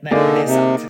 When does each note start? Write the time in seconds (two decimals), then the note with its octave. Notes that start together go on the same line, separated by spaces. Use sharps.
0.11 D3 A#3 D#4 G#4 D5
0.45 C3